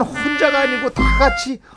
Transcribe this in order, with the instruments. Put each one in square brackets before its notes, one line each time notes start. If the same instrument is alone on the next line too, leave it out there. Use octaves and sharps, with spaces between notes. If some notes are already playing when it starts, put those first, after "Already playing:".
[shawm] D4
[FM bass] G#1 [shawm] C6
[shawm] F5